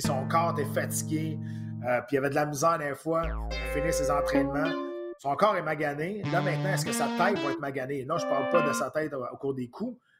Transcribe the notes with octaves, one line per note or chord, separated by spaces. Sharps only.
A2 D#3 A3
A1
C3 C5
C#4
F4 D5
D3
A#3
E4
C4 D5
A#3 C5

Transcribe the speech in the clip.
Son corps était fatigué. euh, puis il avait de la misère des fois à finir ses entraînements. Son corps est magané. Là, maintenant, est-ce que sa tête va être maganée? Non, je ne parle pas de sa tête au, au cours des coups,